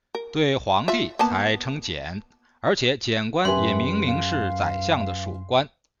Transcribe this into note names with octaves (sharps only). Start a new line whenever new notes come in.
A#4
F4 E5
A#3 B3 A5
F#2 G4 B4 E5 G#5 C6
F5